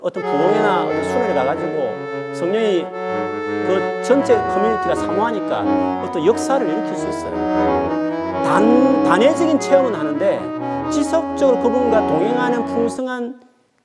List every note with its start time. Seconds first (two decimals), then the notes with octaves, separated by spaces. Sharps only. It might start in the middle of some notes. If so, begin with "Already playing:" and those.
0.16 A4
0.21 F#3 G#4
0.38 D#3
0.55 F#3
0.72 D#3
0.88 F#2 A4
1.06 F#3
1.23 F#2
1.39 D#3
1.56 F#3 A4
1.73 F#3
1.91 C#3
2.08 C#3
2.25 C#3
2.42 F#3
2.58 F#3
2.75 F#3
2.92 F#3 A4
3.09 G#2
3.26 G#2
3.43 G#2
3.60 F#3
3.76 F#3
3.94 F#3
4.11 A2
4.19 E4
4.27 E2 F#4
4.44 F#3
4.62 E2
4.79 E2
4.95 G#2 D#4
5.12 E3
5.29 E3
5.45 G#2
5.63 F#2 C#4
5.80 F#3
5.96 F#2 B3
6.13 F#2
6.31 F#3 D#4
6.47 F#3
6.65 F#3
6.82 D#3
6.98 E2 E4
7.14 E2
7.32 F#3 D#4
7.49 E2
7.56 B3
7.66 F#2 C#4
7.83 E3 D#4
8.00 E3
8.10 E4
8.17 F#2
8.33 E3 C#4
8.51 G#2
8.67 E3
8.84 G#2
9.02 F#3
9.18 A2
9.35 F#3
9.53 F#3
9.59 G#4
9.69 A2 F#4
9.81 A2 E4
9.92 D#4
10.03 A2
10.14 E4
10.19 F#3
10.36 B2 D#4
10.53 B2
10.60 C#4
10.71 E2
10.82 D#4
10.88 E2
11.04 E2 C#4
11.22 E2
11.38 F#3
11.55 E2
11.72 E2
11.90 F#3
12.06 D#3
12.22 F#3
12.40 E3
12.56 F#2
12.73 E3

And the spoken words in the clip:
어떤 부흥회나 어떤 수련회 가가지고 성령이 그 전체 커뮤니티가 사모하니까 어떤 역사를 일으킬 수 있어요. 단, 단회적인 체험은 하는데 지속적으로 그분과 동행하는 풍성한